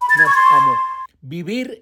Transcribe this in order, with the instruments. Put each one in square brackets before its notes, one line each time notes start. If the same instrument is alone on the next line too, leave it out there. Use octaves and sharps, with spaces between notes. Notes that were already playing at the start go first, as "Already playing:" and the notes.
[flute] B5
A6
G#6
C#6
C6